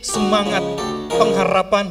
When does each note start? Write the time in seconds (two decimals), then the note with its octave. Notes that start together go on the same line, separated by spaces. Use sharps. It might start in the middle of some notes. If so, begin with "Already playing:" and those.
0.09 G4
0.14 D2 F#4 G#4
0.46 C#3 F3 G#3
0.78 D2 G4 A4
1.10 C#3 F3 G#3 G#4 A#4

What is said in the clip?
semangat pengharapan